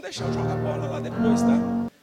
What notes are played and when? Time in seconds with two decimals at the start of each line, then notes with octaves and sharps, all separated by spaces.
0.15 A#1 D#2
1.10 F#1 A#3